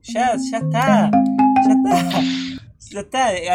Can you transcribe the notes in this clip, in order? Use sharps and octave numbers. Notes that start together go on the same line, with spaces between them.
A#3
C4
D#3
G#3 D#5
C4 F5
C4 G#5
G5
C4
F3 F5
C4